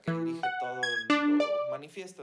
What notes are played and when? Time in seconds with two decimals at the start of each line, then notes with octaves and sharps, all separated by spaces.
0.08 E3
0.43 F#5
0.83 G#6
1.10 D4
1.40 D5